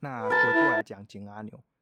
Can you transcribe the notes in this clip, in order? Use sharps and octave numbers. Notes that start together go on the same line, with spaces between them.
B4
A#4 A5
E4